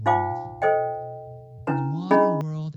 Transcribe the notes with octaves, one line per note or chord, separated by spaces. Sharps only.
D#4 F4 C5 F5 G5 D6
A4 C5 D#5 G5
C#4 D4 E4 B4 A#5
C#4 D4 E4 G#4 D#5 B5